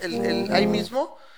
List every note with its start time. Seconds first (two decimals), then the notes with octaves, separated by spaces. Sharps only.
0.11 A#2 G3 A#3
0.45 F2 C3 F3 G#3